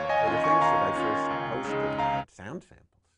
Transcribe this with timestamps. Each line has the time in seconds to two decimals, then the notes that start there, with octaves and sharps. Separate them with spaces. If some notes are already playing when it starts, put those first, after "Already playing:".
Already playing: D#2 C#5 F5
0.09 D#5 G#5
0.27 D#3 C#4 F4 D#5 G#5
0.44 G#5 C#6
0.61 D#2 F5 A#5
0.96 D#3 C#4 F4
1.30 C#2
1.65 C#3 G#3 D#4
1.99 C#2 F5 A#5